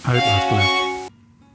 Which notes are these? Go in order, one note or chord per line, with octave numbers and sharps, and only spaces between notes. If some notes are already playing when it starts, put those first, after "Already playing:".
C#4 F#4 F5
C#6